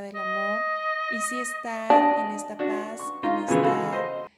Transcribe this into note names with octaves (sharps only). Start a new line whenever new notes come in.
D#5
D4 D#5
D4 F#4
C#6
D#4 F4 D#5
C#3 E3 F3 G#3 B3 C#4
F#4 A4 F5 B5
C5 D#5 C6